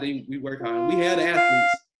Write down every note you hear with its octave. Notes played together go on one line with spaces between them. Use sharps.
F4
F5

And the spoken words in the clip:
they we work hard. We the athletes.